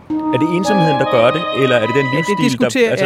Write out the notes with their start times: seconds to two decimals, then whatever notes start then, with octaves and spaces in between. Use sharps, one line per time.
0.10 D#4
0.65 C4 D5 G#5
1.04 D#5
1.83 B5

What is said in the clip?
Er det ensomheden, der gør det, eller er det den livsstil, ja, det diskuterer, der